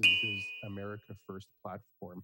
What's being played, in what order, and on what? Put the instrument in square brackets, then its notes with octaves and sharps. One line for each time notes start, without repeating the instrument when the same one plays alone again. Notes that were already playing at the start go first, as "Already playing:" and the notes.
[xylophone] D#7 F7 F#7